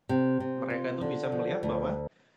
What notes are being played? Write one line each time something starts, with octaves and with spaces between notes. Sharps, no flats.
C3
C3
F4
D3
F3
D2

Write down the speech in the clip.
mereka itu bisa melihat bahwa